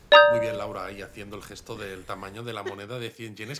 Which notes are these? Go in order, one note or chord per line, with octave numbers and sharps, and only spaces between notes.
D5 A#5 D#6 G6